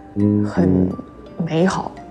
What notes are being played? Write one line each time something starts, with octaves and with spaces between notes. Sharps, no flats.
G#2
F#2